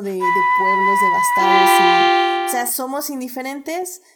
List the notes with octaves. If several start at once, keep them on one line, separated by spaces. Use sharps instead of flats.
B5
F4 G4